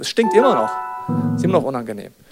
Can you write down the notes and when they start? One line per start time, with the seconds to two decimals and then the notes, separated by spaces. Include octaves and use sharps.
0.23 F#4 A5
0.42 F#5 B5 E6 F#6
1.08 A2 D#3 F3 A#3 B3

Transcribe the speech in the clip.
Es stinkt immer noch. Ist immer noch unangenehm.